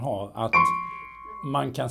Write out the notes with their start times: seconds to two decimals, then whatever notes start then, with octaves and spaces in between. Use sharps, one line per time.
0.53 C6 C#6 D7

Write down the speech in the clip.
har att man kan